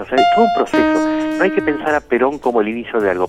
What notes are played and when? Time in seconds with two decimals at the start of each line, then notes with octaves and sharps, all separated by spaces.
0.18 F5
0.73 D#4